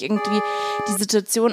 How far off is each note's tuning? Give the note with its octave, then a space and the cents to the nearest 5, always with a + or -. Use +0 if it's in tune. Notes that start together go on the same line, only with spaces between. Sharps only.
G#4 +0 D5 +0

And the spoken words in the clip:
irgendwie die Situation,